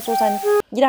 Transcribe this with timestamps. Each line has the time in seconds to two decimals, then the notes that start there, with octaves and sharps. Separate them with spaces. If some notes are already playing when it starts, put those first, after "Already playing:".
0.07 G5
0.43 G#4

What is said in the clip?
so sein, jeder